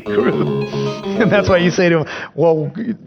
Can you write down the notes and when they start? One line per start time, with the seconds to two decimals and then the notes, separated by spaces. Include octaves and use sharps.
0.06 G#2
0.20 C4
0.33 D2
0.47 C#2
0.61 G#5
0.73 C#2
0.86 D#4
1.03 G3
1.16 A2
1.34 F#2
1.47 B4
1.60 A#2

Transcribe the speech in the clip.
crew. and that's why you say to them, well,